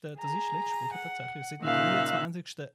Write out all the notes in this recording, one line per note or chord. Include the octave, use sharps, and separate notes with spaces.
G#4 A#5
F#5
A#2 C#3 D#4 E5 F5 F#6